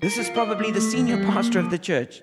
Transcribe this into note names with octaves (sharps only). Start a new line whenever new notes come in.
A#4
F4
D#5
A3
A3
E2
G3
A#3
F3